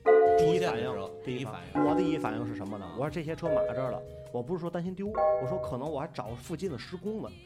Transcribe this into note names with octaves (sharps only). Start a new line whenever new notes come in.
D4 F#4 A4 C5 F5
D4 F#4 B4
G#4 B4 D#5
G4 B4 D#5 G5